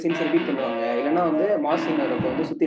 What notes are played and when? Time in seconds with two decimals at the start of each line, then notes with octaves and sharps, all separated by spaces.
0.11 D#3 E4
0.38 B2 F#3
0.58 A#2 C#5
1.32 D#5
1.71 B2 D3 E4